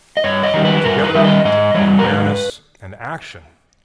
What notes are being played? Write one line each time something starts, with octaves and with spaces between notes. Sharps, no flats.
D#5
G2 C#5
D#5
D#3 G3
B4
G2 A#4
B4
D#3 G3 E5
D#5
G#2 D#5
E3 G3 C#5
A#4
G#2 B4